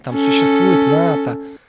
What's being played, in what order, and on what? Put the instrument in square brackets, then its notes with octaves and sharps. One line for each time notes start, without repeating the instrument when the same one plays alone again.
[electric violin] C#4 A4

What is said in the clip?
там существует НАТО